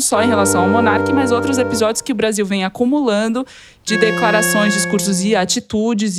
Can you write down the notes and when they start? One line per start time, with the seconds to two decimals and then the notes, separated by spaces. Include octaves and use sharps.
0.13 G2 A#4
3.90 F3 C#5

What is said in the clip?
só em relação ao monarca, mas outros episódios que o Brasil vem acumulando de declarações, discursos e atitudes